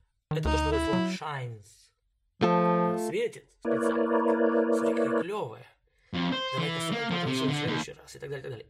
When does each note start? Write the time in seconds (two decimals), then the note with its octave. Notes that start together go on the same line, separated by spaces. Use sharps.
0.31 D#3
0.45 D2 D#4
0.72 E4
0.93 F#3
2.43 F3 A3 F4 A4
3.65 A#3 E4 A#4 B4 C#5 D5
6.14 F2
6.32 C5
6.58 E3
6.92 A#3
7.11 F3
7.26 C3
7.48 D3
7.67 D#2